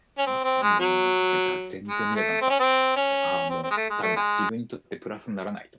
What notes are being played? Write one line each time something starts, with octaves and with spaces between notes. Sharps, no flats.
C#4
C4
C4
G#3
F#3
G#3
A3
C4
C#4
C4
C#4
C4
C4
G#3
A3
G#3
A3
G#3